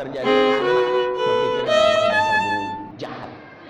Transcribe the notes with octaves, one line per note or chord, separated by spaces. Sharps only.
C4 G#4
F#4 B4
A4 B4
D#5 E5
A5